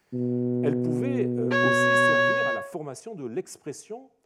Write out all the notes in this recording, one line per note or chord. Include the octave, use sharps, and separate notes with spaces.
B2
C#5